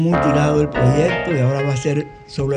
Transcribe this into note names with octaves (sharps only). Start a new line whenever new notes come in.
D2 C#3 C4
C2 B3 E5 A#5
A#4 C#5 D#5 F5 G#5 A5
C5
G#4